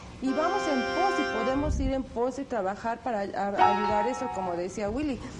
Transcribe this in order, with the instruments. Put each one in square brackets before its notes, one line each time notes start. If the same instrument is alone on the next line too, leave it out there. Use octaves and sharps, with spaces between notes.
[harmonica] C4 F4 G4
[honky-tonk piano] F#4 F#5 G#5 A#5 E6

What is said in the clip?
y vamos en pos y podemos ir en pos y trabajar para a- ayudar eso, como decía Willy.